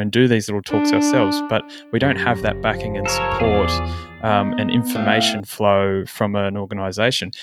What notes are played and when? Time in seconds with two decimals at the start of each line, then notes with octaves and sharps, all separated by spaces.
0.70 D4
2.01 F#2 G4 A#6
2.42 F#1
2.72 F3
3.06 A4 A#4 C#5
3.40 E2 G#4 D5
4.27 B3 D#4
4.95 A2 F5